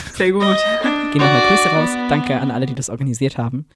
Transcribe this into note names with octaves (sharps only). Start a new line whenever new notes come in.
D#5
D4
F#4 D5
B3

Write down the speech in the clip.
Sehr gut. Gehen nochmal Grüße raus. Danke an alle, die das organisiert haben.